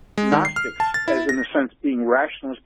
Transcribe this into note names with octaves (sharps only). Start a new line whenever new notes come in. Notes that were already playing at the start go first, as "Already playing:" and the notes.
G#3
D#3
C7
F6
A5
A6
E4
A#6